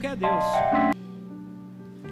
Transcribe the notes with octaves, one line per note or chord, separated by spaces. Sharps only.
D5 D#5 F5 A5 C6
D5 E5 F#5 G5
A3 C#4 D4 C6 E6 B6